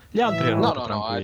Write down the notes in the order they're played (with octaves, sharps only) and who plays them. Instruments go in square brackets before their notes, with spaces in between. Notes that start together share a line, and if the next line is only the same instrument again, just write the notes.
[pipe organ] A2 E3 E5